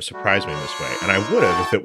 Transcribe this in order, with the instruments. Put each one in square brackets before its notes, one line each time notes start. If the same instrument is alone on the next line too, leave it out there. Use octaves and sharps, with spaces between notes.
[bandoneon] G3 A3 F#4
[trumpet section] D4 F4 C#5
[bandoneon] D#4 E4 D#5
[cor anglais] F#4 [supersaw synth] G5 A5